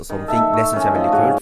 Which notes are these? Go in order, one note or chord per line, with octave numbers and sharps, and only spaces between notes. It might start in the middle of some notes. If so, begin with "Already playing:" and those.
D#3
A4 E5
A3
D#3 C#4
F3 A4 D#5
G#2 F#4 C#5